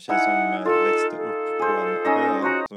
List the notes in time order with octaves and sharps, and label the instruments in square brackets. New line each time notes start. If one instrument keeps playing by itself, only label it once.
[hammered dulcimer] D#4 E4 G#5 [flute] F#5
[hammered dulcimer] F4 [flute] A4
[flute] A4
[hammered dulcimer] G#4 C5
C#4 D#4 D#5
[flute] F#4 [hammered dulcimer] C5 C#5 A#5